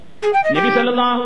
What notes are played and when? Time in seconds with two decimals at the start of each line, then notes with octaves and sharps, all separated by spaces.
0.22 G#4
0.32 G5
0.43 D#5
0.54 G4